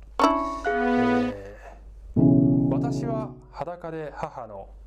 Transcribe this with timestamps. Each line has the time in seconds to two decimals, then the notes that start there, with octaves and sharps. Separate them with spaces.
0.19 C#4 D4 E4 C#6
0.65 B3 G#4 F5 F#6
2.16 B1 C#3 E3 C#4